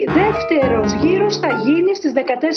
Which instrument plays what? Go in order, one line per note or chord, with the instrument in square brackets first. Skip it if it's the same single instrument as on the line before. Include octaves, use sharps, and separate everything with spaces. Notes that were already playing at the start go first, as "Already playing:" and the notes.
[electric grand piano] D2 G#2 D#3
[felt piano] A#4 E5 D7 [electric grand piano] D#6
[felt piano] C#2 F#2 G5 [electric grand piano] C#5
[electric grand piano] G#3
[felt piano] D3 E4 F#4
[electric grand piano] A5 F6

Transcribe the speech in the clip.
δεύτερος γύρος θα γίνει στις 14